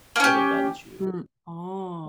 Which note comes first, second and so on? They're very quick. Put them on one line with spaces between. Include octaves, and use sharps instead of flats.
A#3 C#4 G4